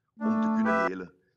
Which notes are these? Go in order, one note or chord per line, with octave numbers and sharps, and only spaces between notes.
A3 D4
G4 B4 E5